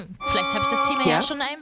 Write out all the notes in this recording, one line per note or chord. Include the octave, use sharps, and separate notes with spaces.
C#4 D6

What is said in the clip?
vielleicht habe ich das Thema ja. Ja. schon ein